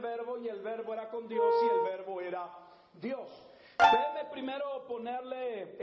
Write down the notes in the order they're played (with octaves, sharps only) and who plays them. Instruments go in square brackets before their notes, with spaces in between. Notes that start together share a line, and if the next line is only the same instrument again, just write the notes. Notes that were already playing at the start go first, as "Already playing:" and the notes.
[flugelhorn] A#4
[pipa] F5 G5 A5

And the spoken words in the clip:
verbo y el verbo era con Dios y el verbo era Dios. Déjeme primero ponerle